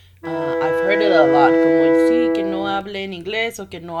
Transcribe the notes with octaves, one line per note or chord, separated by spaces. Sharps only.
E3 E4